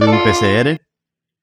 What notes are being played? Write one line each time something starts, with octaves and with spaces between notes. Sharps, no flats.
D5
A4
F4